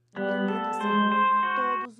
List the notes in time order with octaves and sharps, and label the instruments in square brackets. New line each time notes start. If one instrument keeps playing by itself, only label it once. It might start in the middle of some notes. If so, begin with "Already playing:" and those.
[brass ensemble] G3 [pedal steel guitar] B3
[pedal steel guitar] A4
[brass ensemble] G#3 [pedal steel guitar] C5
[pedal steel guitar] C5
F#4